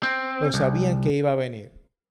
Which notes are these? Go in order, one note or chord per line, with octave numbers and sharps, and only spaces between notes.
C4
C2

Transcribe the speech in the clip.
pero sabían que iba a venir.